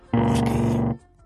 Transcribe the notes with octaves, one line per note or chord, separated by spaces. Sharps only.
C#2 A#2